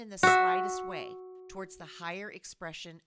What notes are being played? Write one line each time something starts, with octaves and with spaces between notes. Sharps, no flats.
F#4 E5